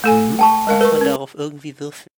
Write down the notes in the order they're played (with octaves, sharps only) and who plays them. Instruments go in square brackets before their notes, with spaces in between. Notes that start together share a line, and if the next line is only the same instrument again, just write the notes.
[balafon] A3 A4 G#5
[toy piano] G5 A5 C#6
[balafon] G#3 A#4 F5
[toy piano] A#4 [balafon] B4 C#6
[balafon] C#4